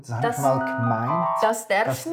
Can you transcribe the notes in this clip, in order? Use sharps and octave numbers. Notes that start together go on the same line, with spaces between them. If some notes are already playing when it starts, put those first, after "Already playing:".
F#5
C4 A#5 D#6
E5 F#6
G5 D#6
E5 A5 B5 C6 D6
G5 A#5 C6 C#6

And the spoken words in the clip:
Das, das habe ich mal gemeint. Das darf das man.